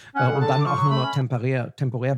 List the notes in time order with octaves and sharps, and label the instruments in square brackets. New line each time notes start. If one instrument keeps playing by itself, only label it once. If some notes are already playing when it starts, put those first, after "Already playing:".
[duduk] C#4 [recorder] F#5
[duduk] D3
C#3
[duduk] D3 [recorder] A5
[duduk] D3
[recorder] D6
[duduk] F3 [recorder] C#6
[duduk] F#3
[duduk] A3 [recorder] B5
[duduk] C#4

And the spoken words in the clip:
Äh, und dann auch nur noch temporär, temporär.